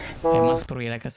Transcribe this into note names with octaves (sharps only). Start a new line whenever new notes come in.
E3